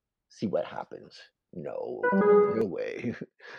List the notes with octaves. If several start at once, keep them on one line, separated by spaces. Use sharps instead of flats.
B4
G3
G#4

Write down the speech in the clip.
see what happens. No no way.